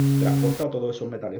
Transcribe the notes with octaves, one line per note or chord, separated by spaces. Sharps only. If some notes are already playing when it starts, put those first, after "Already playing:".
Already playing: C#3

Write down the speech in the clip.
transporta todos esos metales.